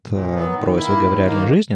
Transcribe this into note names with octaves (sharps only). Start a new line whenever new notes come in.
A#2
F#3 B3
D#3
E4
A#3
D#2
D#3 A#3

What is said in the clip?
про СВГ в реальной жизни.